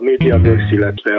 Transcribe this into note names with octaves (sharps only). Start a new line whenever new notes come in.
E3
F2
G#2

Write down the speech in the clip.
MediaWorks, illetve